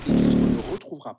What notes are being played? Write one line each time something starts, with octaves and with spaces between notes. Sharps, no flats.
D1